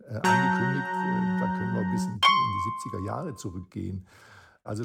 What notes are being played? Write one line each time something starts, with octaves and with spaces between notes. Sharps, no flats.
F#3 A5 A#5 F#6 G6 A#6
C6 C#6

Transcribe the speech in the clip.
äh, angekündigt. Äh, da können wir bis in, in die 70er Jahre zurückgehen. Also